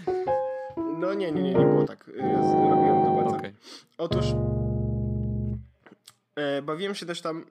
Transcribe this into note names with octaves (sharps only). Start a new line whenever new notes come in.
F#4
C5 G#5
E4
F#3
D3 G#3 C4 F4 A#4 D5
F#1 G#2 D#3 F3 F#4 G5
C#2 A#2 G#3